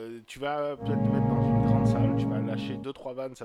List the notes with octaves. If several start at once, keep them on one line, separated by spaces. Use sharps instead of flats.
A1 A#2 C#3 G#3 A#3 C#4